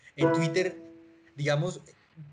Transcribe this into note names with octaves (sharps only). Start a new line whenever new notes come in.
E4 B4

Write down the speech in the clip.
en Twitter, digamos,